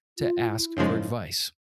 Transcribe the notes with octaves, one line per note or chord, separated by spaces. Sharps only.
F4
E4
F#2 C#3 F3 G#3 D#4
E4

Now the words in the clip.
to ask for advice.